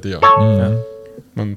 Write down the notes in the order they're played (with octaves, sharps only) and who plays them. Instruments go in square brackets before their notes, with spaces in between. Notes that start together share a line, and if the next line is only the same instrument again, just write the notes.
[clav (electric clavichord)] A4 C#5 A5